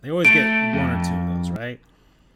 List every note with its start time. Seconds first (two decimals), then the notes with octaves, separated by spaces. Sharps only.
0.25 A3 D7
0.73 F2